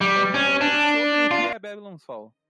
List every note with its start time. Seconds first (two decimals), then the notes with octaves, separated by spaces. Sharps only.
0.01 G3
0.34 C#4
0.61 D4
1.31 F4